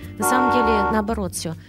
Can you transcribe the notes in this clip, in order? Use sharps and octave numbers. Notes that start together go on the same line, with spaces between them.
D4 F#4 A#4